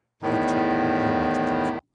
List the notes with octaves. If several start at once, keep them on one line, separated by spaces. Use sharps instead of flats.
E2 A2 D#3